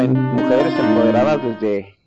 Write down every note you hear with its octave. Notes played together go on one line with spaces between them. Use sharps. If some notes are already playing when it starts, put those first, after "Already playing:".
Already playing: C3
D4
D#4
F4
D4
A2 D#4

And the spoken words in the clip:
en mujeres empoderadas desde,